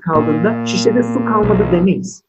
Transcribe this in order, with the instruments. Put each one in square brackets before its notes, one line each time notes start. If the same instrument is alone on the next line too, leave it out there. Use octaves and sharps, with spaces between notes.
[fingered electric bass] A#2
B1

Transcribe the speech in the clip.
kaldığında şişede su kalmadı demeyiz.